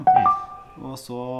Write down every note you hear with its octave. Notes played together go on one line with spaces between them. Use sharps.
F#5
G5
D6